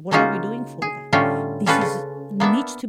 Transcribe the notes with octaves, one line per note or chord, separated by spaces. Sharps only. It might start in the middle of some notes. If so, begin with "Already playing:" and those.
C#3 A#3 C#4 D#4 F4 F#4
G#4
A2 D3 G3 A3 C#4 F4
G3 C#4 F4 A4 B4
C#3
A#3 B3 D4 E5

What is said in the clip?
What are we doing for that? This is needs to